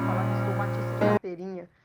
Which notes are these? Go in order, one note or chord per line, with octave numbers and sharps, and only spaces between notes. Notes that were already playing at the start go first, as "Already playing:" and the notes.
Already playing: A#1 A#2 G3 C#4
A#2 G#3 D#4